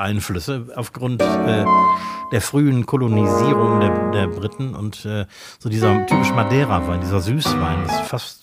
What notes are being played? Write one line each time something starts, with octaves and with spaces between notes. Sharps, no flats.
F#2 A3 D#4 D5
C6
A#2 G#3
F#4
G2 C4 A#5 C#7
D#2 B3 D6
A3 E5 G#5